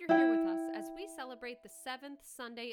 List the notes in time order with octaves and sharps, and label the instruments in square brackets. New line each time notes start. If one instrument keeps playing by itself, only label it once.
[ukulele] E4 G5